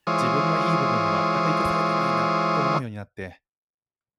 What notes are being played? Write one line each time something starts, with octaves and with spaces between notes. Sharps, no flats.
E3 G#3 F4 C5 C#5 D#6